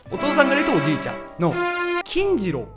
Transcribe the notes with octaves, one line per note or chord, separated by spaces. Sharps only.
G3 C#4 E4
F4